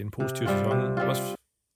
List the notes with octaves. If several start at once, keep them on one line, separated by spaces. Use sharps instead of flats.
C3
G3 C4 F4
C3
G3 C4 F4